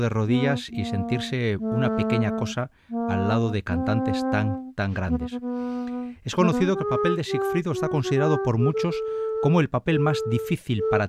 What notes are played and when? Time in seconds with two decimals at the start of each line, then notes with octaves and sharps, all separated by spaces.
0.26 B3
0.69 A#3
1.58 A3
2.90 A#3
3.68 B3
3.76 C4
5.08 B3
5.19 B3
5.31 B3
5.41 B3
6.39 A3
6.51 B3
6.61 C#4
6.73 G4
6.83 G#4
7.27 G4
7.71 F#4
8.03 F#4
8.15 G4
8.59 G#4
8.74 A4
8.88 A4
9.90 A4
10.78 A4